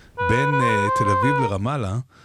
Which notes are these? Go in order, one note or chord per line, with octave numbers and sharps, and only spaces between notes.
B4
B4
C5
B4
C5
C5
B4
A#4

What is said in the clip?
בין אה, תל אביב לרמאללה